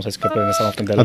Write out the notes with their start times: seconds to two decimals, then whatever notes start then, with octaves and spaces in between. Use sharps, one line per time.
0.23 E5
0.30 D#4
0.37 E5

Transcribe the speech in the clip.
се изкъпе не само в А неделя.